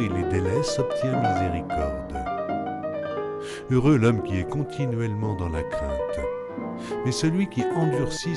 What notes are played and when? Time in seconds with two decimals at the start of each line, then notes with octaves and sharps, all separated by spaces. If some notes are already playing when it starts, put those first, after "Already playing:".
Already playing: A#1 G#2 D#3
0.11 F4
0.22 F#4
0.34 G#4
0.45 A#4
0.56 B4
0.68 D5
0.79 B4
0.90 D5
1.01 D#5
1.12 F#1 F#2 D3 F5
1.24 F#5
1.36 F5
1.47 F5
1.70 F5
1.81 D#5
2.15 F#5
2.26 F5
2.38 D#5
2.49 G#1 F#2 D#3 F5
2.66 F#5
2.83 D#5
2.94 D5
3.05 D5
3.17 G#4
3.85 D#2 D#3
4.08 F#4
4.19 F4
4.30 D#4
4.42 F#4
4.80 B4
4.87 A#4
5.21 G#1 F#2 D3
5.55 B4
5.72 D#5
5.89 D5
5.99 B4
6.09 D5
6.23 B4
6.57 A#1 A#2
6.91 G#4
7.59 F#4
7.71 F4
7.82 F#4
7.93 D#3 B4